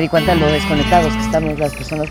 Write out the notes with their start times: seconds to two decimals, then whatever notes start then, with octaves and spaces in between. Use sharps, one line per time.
0.17 A3
0.27 G3
0.37 F3
0.48 G3
0.76 A3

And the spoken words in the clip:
di cuenta de lo desconectados que estamos las personas